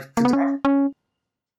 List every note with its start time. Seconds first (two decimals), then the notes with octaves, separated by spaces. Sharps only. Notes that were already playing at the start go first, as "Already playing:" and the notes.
0.17 A#3
0.25 B3
0.33 C#4
0.65 C#4